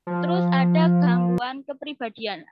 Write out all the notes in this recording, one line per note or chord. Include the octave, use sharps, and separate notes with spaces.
F3